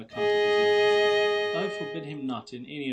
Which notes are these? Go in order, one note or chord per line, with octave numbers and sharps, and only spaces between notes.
G#4 D#5